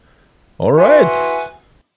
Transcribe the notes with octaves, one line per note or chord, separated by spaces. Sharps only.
E4 F#4 B4 C5 F#5 G#5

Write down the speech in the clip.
Alright.